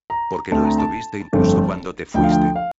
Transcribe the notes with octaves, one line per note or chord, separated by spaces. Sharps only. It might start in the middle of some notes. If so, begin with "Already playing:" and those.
A#5
D2 D3 A3 C4 A5
A#5
A5
G1 F2 D3 A3 C4
D2 D3 F3 G5
F5
G5
F5